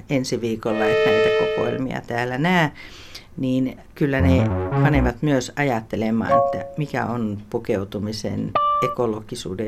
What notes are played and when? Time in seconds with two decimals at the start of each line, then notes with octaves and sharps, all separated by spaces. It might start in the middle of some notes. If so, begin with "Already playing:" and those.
0.71 A4 D#5
4.19 F2
4.38 A2
4.50 F#2
4.71 C#3
4.95 B1
6.29 C#5 F5 C#6
8.55 D5